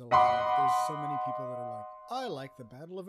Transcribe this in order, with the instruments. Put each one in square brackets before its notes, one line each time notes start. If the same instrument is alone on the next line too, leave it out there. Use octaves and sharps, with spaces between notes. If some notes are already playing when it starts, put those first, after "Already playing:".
[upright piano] D#5 F#5 B5 C6 D6